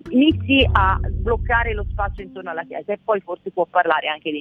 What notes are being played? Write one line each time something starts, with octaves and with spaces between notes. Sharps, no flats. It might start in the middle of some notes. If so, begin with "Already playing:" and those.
E4
F#2 A3
D1 G#1
C4